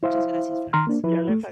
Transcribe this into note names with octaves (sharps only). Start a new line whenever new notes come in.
E4 C5 E5 F5
D#3 A#5 C6 F6
A#3 D4
F3 E4 B4
A3